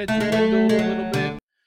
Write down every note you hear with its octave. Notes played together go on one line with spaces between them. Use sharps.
A3
G#3
A3
G#3
F#3
D3